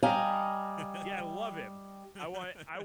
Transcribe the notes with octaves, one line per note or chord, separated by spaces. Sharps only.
G3 D#5 F5 G#5 A#5